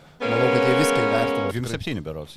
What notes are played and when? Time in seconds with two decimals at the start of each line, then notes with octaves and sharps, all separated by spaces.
0.21 G#3 A#3 B3 C#4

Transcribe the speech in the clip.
Manau, kad jie viską įvertino. Tikrai- 27 berots.